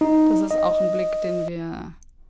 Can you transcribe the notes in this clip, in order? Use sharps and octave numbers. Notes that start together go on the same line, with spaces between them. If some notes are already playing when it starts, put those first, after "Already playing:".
D#4
D#5